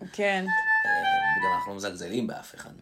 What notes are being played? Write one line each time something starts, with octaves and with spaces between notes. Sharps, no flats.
A5
A5
G#5
G5
A5
B5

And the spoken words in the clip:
כן. אה, וגם אנחנו לא מזלזלים באף אחד.